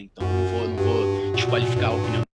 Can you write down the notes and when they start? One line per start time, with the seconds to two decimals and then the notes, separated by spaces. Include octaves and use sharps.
0.20 F#2 F#4
0.78 G2 G4
1.34 A#2 F#4
1.49 B2
1.62 A#2
1.76 G2
1.90 G2
2.04 A#2